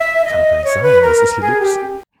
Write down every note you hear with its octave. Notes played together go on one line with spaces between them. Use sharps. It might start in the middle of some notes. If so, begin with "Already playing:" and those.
Already playing: E5
D#5
C#5
B4
A#4
G#4
G4